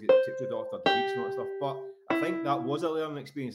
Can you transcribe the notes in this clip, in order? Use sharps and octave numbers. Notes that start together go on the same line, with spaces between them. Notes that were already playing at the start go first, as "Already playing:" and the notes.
C5
G4
E4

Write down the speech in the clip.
gets tipped off after defeats and all that stuff. But I think that was a learning experience.